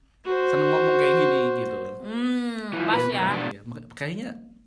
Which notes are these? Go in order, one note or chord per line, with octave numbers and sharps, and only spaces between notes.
F#4 C5
E3 F3
B4
F#2 B2
B2 D4